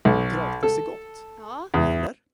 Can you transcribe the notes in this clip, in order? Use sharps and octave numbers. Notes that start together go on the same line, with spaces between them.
B1
A4
E2